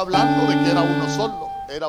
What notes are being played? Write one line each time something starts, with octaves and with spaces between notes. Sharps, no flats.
D3 C#4 D4 G5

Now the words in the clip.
hablando de que era uno solo, era